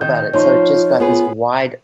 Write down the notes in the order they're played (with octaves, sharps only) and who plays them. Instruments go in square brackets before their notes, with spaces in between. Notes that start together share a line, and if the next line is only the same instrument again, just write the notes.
[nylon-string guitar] D#3 [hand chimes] G6
[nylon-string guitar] F3 D#4 [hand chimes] C#5 C6
[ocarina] F4
[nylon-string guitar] B3 G#4 B4